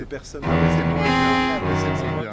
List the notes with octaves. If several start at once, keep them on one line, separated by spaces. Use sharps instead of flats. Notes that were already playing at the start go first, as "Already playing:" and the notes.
E2 D#3
C4 G#4
F#2 D#3